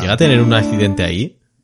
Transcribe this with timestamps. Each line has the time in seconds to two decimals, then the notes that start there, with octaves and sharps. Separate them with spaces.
0.21 A3 D4 E4